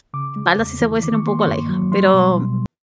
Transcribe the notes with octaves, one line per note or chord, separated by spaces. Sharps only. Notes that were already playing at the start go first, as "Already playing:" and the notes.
C#3 D6
G#3
E2
E3
D#3 D6
C#6
A#3 C6
C#6
G2
F#3
G3 C6
B2
B2